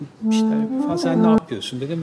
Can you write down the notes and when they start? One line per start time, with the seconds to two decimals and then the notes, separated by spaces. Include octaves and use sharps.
0.21 A3
0.68 C4
0.80 D4
0.92 F4
1.03 C4
1.15 A3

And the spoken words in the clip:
İşte falan sen ne yapıyorsun dedim.